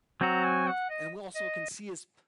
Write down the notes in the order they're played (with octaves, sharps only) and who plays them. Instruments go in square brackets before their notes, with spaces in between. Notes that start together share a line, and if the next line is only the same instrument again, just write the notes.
[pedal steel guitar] F#3 C4 F#4 [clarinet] A#5
[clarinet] G#5
F#5
D#5
D#5